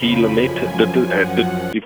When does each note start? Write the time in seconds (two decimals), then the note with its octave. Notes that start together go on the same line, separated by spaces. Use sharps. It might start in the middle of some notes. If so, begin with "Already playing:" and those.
Already playing: F2 C#3 F3 B5
0.35 F#2 F3 G#5
0.73 G#5
1.08 F#2 F3 F#5